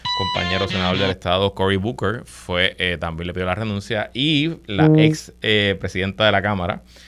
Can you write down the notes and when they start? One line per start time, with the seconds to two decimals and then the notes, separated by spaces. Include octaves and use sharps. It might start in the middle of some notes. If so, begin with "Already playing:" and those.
0.05 B5
0.35 F4
0.70 F#3
0.94 C3
4.78 D#3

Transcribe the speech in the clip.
compañero senador del estado, Cory Booker, fue eh, también le pidió la renuncia y la ex eh, presidenta de la Cámara